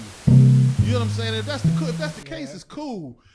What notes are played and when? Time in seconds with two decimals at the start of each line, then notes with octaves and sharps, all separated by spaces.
0.27 C3 E3 G3 A#3
0.78 G#2
1.64 E3